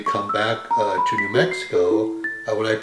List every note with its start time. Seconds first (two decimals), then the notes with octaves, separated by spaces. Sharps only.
0.06 C#6
0.29 E6
0.71 A#5
0.98 B5
1.18 B6
1.35 F#4
1.51 C7
1.75 A4
1.91 E4
2.24 A6